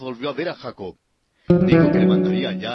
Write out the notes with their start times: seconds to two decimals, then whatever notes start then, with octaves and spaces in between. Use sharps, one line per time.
1.50 F3
1.61 F#3
1.72 E3
1.83 D4
1.94 F#3